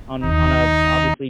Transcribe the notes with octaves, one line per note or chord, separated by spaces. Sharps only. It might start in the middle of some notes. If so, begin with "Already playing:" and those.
D#2 D#3 D#4